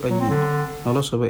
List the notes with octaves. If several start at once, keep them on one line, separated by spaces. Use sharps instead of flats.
F#3
C4
D3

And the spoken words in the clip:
celiyey noloshaba